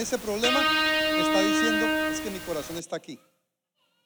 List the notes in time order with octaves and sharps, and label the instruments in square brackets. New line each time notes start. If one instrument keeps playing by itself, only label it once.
[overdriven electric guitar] D#4 D#5